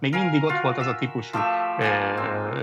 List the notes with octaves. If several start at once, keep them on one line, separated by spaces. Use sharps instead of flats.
A#4 F5 G#5
F4 F#4
E5
F3 A3 G4 E5
A#3 G#5 A5
C4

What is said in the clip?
még mindig ott volt az a típusú ö,